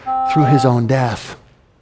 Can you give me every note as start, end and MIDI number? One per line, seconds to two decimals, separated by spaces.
0.06 0.66 60